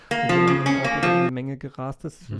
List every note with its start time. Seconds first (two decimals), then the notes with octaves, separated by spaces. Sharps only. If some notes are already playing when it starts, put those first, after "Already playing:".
0.11 A#3
0.29 F3
0.48 C#3
0.66 C#4
0.84 A#3
1.03 F3